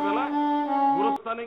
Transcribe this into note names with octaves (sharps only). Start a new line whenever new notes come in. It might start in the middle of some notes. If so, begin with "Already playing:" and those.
Already playing: D4
D4
C#4